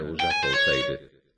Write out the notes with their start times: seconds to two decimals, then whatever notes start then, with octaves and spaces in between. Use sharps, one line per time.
0.20 G5
0.31 G#5
0.43 C5
0.54 C#5